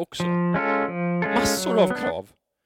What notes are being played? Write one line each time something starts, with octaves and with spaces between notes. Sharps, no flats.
F3
G#3 C#4 F4 A4
F3
G#3 C#4 F4 A4
F#3
B3
D4